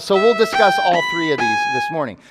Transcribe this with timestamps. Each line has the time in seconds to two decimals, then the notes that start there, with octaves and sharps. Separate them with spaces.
0.14 E5
0.52 G5
0.94 B5
1.38 G#5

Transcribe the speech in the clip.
So we'll discuss all three of these this morning.